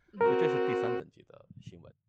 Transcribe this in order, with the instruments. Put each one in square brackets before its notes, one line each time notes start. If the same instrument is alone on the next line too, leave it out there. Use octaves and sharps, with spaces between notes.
[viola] C4 F#4 [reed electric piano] A#4